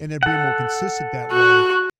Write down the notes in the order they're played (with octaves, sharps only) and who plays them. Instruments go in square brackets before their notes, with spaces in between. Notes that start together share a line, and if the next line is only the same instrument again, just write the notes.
[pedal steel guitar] A4 F#5
[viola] F#4 [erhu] F#6